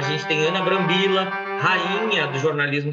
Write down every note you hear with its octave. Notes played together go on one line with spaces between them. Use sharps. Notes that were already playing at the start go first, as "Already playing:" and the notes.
G3
G3
F#3
F#3
G3
G3
G3
G3
G#3
F#3
G3
F3
F#3
F#3
F3